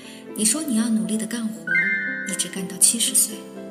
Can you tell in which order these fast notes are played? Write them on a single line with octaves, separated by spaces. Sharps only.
F#6 G6 C7 A#6 A6